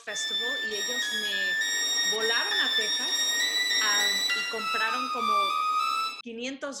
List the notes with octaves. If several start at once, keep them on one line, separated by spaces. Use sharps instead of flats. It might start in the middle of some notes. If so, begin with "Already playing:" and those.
A6
A#6
G#6
A6
A#6
A#6
A6
A#6
A#6
B6
A#6
B6
F6
E6
D#6
D6
D#6
E6